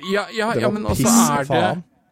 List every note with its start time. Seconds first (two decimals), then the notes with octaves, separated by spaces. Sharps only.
0.03 C#6
0.70 A3
1.04 A#3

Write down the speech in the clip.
Ja, ja, Det ja men piss og det faen.